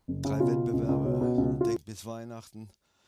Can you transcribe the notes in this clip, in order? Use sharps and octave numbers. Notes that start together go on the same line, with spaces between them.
F#1
C#3
B2 F4
B2
C#2
C#2
B2 C#4
B2
C#2
F4